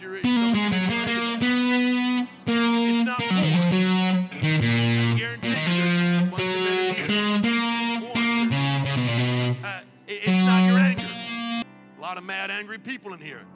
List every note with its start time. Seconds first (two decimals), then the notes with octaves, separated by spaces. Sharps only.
0.24 B3
0.36 A#3
0.54 G#3
0.72 F#3
0.90 A#3
1.07 A#3
1.42 B3
2.48 A#3
3.20 A#3
3.31 F#3
3.43 D#3
3.55 F3
3.72 F#3
4.43 D#3
4.61 A#2
5.44 A#2
5.55 D#3
5.67 F3
6.38 F#3
7.09 G#3
7.44 A#3
8.15 A#3
8.51 C#3
8.85 C#3
8.97 B2
9.08 A#2
9.19 B2
10.27 F#3
10.98 A#3